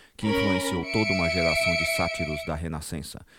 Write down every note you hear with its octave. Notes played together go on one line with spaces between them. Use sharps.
C#4 A#4 B5
E5 C#7 D7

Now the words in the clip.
que influenciou toda uma geração de sátiros da Renascença,